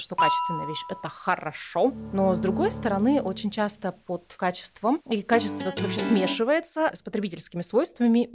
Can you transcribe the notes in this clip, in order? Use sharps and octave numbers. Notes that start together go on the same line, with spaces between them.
B5 E6 F7
D2 A2
G2 D3
C#4
A2 F#3
G3 A#3 C#4 D4 E4 G4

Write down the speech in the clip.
что качественная вещь— это хорошо. Но с другой стороны, очень часто под качеством, и качество вообще смешивается с потребительскими свойствами